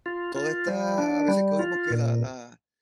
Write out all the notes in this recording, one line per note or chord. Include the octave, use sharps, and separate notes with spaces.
F4
F4
G3
D4
G3
F4
A#2